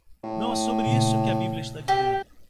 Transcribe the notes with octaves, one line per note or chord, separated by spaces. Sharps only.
A2
A#2 C#3
G4